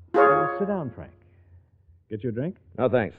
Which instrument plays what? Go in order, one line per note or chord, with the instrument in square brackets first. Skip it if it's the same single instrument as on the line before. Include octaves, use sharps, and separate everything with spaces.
[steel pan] F4 G#4 C#5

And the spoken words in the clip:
sit down, Frank. Get you a drink? No, thanks.